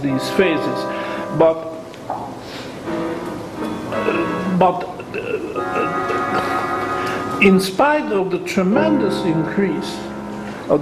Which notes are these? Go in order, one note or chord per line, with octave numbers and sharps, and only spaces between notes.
G3 E4 G4 C5 D#5
E3 F3 A3 D#4 F4
A3 D#4
G#3 A#3 D#4 B4 C#5 E5
C#4 F4 F#4 D#6
C#2 E4 C5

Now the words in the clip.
these phases, but but in spite of the tremendous increase of